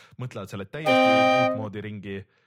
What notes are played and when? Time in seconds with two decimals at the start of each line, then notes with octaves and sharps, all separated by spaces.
0.86 C4 D#5 G5